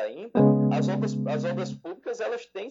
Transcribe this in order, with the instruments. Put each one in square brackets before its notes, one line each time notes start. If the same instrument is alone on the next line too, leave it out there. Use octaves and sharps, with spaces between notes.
[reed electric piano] C#3 G#3 B3